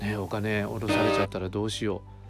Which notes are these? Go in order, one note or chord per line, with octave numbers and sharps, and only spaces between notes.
D4 D#4 G4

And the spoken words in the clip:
ねお金下ろされちゃったらどうしよ